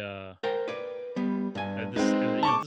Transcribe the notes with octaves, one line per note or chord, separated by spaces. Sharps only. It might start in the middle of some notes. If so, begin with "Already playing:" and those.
A#4 C5 G5
B4 D5
G3 B3
G2 G#5
G#3 C4 D#4 B4
A5 C#6 D6